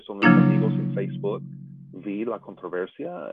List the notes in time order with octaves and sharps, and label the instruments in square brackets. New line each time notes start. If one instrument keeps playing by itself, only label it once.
[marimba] C#3 F3 F#3 A#3 D4 E4